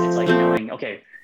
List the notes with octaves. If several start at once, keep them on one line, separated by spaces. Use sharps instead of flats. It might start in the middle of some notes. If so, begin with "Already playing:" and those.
Already playing: F3 A3 C4
F3 A3 C4